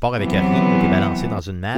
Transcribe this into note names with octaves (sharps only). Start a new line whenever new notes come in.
C3 E3 F#3 B3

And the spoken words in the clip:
pars avec rien. Tu es balancé dans une map.